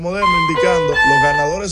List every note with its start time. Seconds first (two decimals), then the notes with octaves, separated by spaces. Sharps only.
0.23 C6
0.56 B4
0.94 A5